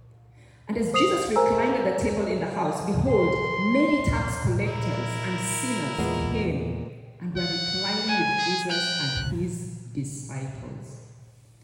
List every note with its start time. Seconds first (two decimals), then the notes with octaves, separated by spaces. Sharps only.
0.94 C5 D#6 C7 F7 F#7
1.36 A#4 C5 G#5 A#5 E6
3.11 C6
4.66 E4 A#4
5.98 E2 A#2 G#3 B3
7.37 F#5
8.09 G#5
8.39 G#4
8.71 G5 F#6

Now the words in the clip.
And as Jesus reclined at the table in the house, behold, many tax collectors and sinners came and were reclining with Jesus and his disciples.